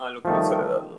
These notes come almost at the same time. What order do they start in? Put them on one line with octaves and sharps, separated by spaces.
F3 A3 D#3 G3